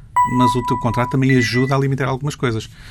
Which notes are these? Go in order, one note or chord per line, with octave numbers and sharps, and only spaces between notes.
B5
B6